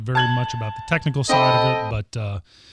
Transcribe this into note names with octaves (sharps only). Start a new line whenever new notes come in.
A5 G#6 F#7
C4 A4 D#5 G5 B5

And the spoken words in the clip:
very much about the technical side of it. But uh,